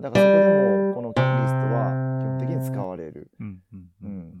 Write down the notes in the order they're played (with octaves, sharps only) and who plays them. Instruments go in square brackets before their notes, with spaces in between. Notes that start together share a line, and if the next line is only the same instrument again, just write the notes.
[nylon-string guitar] G3
C3